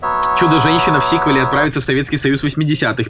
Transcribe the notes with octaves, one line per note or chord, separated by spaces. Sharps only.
F#3 B3 C#5 E5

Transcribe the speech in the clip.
Чудо-женщина в сиквеле отправится в Советский Союз 80-х,